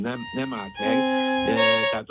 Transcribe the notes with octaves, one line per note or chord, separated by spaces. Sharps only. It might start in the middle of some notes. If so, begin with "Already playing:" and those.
A#5
C4 G#5
C#5 A#5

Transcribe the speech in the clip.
nem, nem állt meg. Tehát